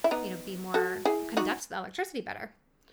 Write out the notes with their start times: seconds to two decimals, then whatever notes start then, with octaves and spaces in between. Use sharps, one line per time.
0.04 E4
0.11 B3 D#4
0.74 F#4 A4
1.05 E4 G#4
1.37 D#4 F#4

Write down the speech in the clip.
you know, be more conduct the electricity better.